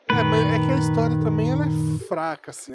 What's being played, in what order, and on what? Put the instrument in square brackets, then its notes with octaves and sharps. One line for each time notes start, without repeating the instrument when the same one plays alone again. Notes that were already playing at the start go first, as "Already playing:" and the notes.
[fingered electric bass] F#2 A#2 A3 [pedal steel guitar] D#3 B4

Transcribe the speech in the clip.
É, mas é que a história também ela é fraca, assim.